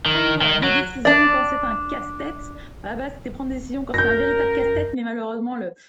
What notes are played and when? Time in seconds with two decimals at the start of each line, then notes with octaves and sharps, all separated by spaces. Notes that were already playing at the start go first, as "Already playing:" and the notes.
0.06 D#3
0.41 D#3
0.63 F#3
1.05 D4 D5
3.94 F#2 A#4 G6 A#6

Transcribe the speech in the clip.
Prendre des décisions quand c'est un casse-tête. À la base, c'était prendre des décisions quand c'est un véritable casse-tête, mais malheureusement, le,